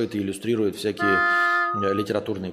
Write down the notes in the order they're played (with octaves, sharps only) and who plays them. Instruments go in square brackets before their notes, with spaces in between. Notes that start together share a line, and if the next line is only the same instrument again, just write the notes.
[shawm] F4 [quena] D#6